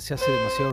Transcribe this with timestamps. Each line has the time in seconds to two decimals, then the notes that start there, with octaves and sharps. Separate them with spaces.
0.19 C5